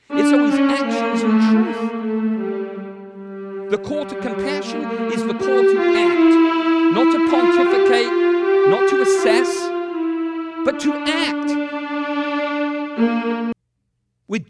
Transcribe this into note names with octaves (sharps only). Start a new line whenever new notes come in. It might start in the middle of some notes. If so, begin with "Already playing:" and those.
D4
C#4
A#3
A3
A#3
A3
G3
G3
G3
A#3
G4
F4
E4
E4
F4
G4
F4
G4
F4
F4
E4
D4
D4
A#3